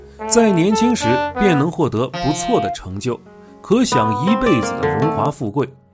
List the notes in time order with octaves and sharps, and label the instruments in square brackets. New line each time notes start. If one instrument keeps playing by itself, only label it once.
[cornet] A3
A4
D4
B3
[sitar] F3
[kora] B3
C4
D5
A#3
D3
A3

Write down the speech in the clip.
在年轻时便能获得不错的成就，可享一辈子的荣华富贵。